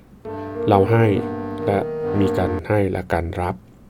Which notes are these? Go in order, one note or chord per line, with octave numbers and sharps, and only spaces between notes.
G2 A3
A#3
G2 B3
A#3
G2 B3
D#3
G2 B3
A#3
B3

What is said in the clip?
เราให้และมีการให้และการรับ